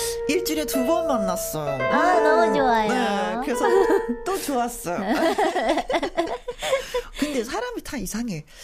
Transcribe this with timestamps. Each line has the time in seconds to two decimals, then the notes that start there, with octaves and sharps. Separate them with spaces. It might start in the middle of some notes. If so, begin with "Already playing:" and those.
Already playing: A#4
0.73 E5
1.67 E5
1.80 C5
1.90 B4
2.13 A4
3.53 B4
3.64 A#4
3.76 A4